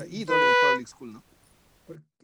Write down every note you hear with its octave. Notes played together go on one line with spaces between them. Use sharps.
B4